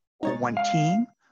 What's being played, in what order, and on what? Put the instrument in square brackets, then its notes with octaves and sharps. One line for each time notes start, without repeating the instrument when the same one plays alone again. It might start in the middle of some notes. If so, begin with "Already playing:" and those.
[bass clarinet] G#3 [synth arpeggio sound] D#4 C#5 A6
[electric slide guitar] F5